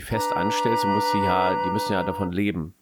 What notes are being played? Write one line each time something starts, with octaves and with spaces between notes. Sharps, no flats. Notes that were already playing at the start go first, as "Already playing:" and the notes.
D4 B4 A#5